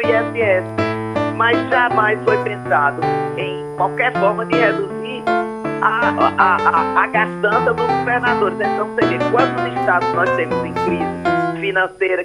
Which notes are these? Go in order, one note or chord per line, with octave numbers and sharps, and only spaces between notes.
A2 D4
A2
A2 E4
A2 D4
C4 E4
F4
B2 G4
B2 B4
B2
D3 G4
D3
D3
F3 F4
D3 E4
A3
A3 F4
D3 E4
G2 D4
E4
G2 G4
A4
C4 A4
F3
E2 A4
A4
C3 G4
A3 A4
A3 G4
B2 E4
D4
B2 E4
F4
C4 G4
A4
B2
C5
F2 B4
A4
F2
G4
E3 F4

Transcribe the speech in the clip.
ISS. mas jamais foi pensado em qualquer forma de reduzir a, a, a, a gastança dos governadores. Então, você vê quantos estados nós temos em crise financeira